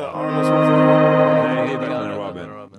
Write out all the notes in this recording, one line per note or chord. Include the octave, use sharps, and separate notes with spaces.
D#3 C4 D#5